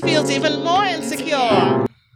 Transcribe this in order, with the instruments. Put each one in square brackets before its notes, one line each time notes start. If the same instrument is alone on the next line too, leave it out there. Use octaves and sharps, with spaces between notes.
[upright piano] C#3 [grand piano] F#3 A3 C4
[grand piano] A2 F#3 B3 E4 G#4 [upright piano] C3
[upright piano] A#2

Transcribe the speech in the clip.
feels even more insecure. Yeah.